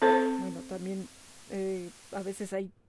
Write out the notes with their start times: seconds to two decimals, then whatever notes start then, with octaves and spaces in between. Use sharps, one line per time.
0.02 C4 A4 C5